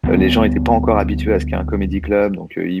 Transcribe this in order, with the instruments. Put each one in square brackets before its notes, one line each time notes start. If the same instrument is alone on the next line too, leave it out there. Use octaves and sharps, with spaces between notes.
[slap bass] D2 G3 B3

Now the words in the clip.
Euh, les gens n'étaient pas encore habitués à ce qu'est un Comedy Club, donc ils